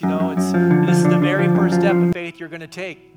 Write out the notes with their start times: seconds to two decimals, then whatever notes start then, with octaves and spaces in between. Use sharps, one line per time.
0.03 F#2
0.20 F#2
0.37 F#2
0.54 F3
0.71 D3
0.88 F3
1.05 D3
1.22 D3
1.39 F3
1.55 F#2
1.72 F3
1.90 F3